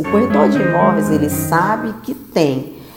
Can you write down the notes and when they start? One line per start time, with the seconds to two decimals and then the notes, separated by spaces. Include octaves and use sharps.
0.04 F#2 A4 C#5
0.30 G#3 C#5 E5
0.55 D#3 C5 D#5
0.80 G#3
1.06 F#2
1.31 D#3
1.57 D#4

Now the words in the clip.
O corretor de imóveis, ele sabe que tem